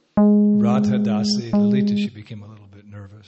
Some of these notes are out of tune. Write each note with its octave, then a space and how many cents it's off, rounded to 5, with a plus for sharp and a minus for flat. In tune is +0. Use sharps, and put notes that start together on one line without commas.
G#3 +0
G#3 -20